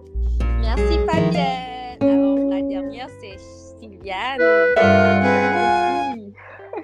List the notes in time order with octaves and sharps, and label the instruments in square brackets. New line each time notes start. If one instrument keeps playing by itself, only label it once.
[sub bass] A#1
[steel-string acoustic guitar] A#2
[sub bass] B1 [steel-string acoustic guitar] F#3 G#3 G#4
[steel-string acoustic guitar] D#3 G#3 E4 [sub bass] F3
[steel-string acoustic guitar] F5
[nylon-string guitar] C#4
[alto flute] E4 [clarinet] B4
[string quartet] G2 F4 [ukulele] A4 D5 E5 [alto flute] A#4 [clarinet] F#5
[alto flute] C4 [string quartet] G#4 B4
[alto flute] F4 [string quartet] G#5